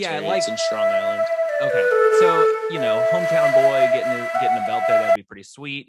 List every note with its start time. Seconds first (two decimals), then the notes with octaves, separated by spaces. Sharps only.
0.21 E5
1.49 D5
1.70 B4
1.91 A4
2.12 A4
2.76 E5
4.02 E5
4.35 F#5
4.66 E5